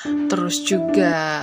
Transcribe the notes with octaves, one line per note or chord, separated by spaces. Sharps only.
D4
E4
D4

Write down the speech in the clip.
terus juga